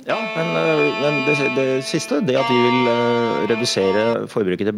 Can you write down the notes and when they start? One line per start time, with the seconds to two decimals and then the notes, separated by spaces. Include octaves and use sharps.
0.09 A3
2.36 A#3
3.49 A3
3.78 A#3